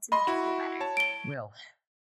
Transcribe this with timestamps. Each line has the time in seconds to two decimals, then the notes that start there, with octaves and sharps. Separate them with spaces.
0.12 D#5 B5 C6
0.27 E4 F#4
0.80 C#5 A5
0.97 D7 G7